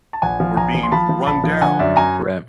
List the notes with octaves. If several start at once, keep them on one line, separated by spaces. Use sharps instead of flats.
A5
A#1 F#5 G#5
F3
A#1 G#5 A#5
F3
C6
F3 A5 B5
F3
A#1 A5 B5
F3
D3 F#5 G#5
F#2 D5 E5
F#2 G#5 A#5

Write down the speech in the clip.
or being run down, right.